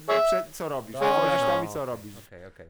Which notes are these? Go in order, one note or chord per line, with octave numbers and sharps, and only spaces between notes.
G#4 C#5 E5
G#3 C#4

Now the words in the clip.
prze... co robisz? Dobra, Wchodzisz tam i no, co okej, robisz? Okej, okej.